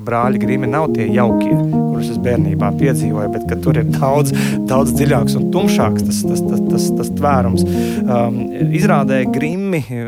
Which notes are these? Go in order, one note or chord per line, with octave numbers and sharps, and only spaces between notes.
G#3
D#4
G#4
A#2
G#3
D#4
D#3
A#3
F4
F#2
D#3
A#3
D#3
A#3
F4
F2
D#3
A#3
C#3
G#3
D#4
D#2
C#3
G#3
F3
G#3
G#2
G#2
F3
G#3
F3
A#3
F#2
F#2
F3
A#3
G#3
C4
F4
D#3
G#3
C4
A#3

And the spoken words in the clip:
ka brāļi grimi nav tie jaukie, kurus es bērnībā piedzīvoju, bet tur ir daudz, daudz dziļāks un tumšāks tas, tas, tas, tas, tas tvērums. Um, izrādē grimi